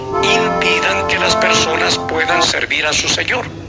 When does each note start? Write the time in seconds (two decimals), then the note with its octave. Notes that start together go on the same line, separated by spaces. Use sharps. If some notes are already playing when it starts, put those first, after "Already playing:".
Already playing: C3
0.13 F2 F4 A4
0.49 G3
0.85 F2
1.21 A3
1.56 F2
1.92 C4
2.29 E3 F4